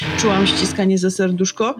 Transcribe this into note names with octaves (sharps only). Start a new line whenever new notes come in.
F2 D#3